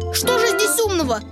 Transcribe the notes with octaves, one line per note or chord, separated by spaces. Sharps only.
F4 G4 B4 E5 F6